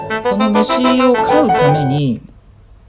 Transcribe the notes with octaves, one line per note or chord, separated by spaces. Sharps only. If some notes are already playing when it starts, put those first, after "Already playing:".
Already playing: A5
A3
B3
C4
B3 D4
C4 E4
C4 E4
C4
A3
A5
B3 G5
F#5
A3
B3
G5